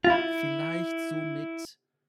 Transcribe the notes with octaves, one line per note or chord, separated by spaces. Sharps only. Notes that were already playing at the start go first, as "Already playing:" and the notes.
F4
E4